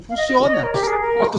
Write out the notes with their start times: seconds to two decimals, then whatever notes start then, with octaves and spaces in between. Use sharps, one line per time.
0.10 F5
0.17 D#5
0.45 D#5
0.54 C#5
0.63 A#4
0.74 G4
0.83 A#4
0.87 G#4
1.01 A#4